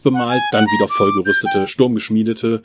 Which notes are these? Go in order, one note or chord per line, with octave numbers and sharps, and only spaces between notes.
F#5
G#5
F#5
A#5
D6
G6
G5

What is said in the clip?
bemalt, dann wieder vollgerüstete, Sturmgeschmiedete.